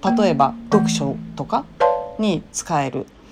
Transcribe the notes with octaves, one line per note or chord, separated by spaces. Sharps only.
A#3
E3 A3
B4 C#5 D5 F5 A5 C6